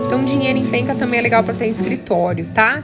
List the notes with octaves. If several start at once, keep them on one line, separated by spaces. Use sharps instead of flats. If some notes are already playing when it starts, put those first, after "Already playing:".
Already playing: B3 A4 C#5
B2
A2
A2
F#3
F#3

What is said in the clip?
Então, dinheiro em penca também é legal para ter em escritório, tá?